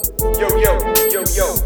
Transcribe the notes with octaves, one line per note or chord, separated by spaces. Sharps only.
A#2 F3 A3 A4
A4
A#2 F3 A3 A4